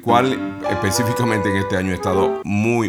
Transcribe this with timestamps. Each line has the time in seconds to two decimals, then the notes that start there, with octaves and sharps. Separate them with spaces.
0.09 G2
0.64 F4 D5 G#5
0.94 B4
1.99 G#4
2.13 A3 G4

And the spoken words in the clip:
cual específicamente en este año ha estado muy,